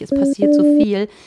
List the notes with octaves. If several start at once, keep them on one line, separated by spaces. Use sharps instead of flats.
C#4
D4